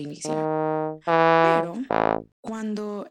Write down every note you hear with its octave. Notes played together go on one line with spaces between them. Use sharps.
D#3
E3
A1